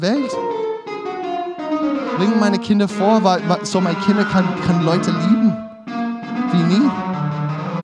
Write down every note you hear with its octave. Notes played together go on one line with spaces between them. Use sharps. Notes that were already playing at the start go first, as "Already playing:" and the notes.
C5
A#4
A4
G#4
F#4
F4
D#4
D#4
C#4
C4
A#3
B3
A#3
G#3
A3
G#3
G3
G#3
G3
A3
G#3
G3
F#3
F3
D#3
F3
F3
D#3
A3
G#3
A3
A#3
A#3
B3
A#3
A3
G#3
F#3
F#3
D3
D3
D#3
F3
E3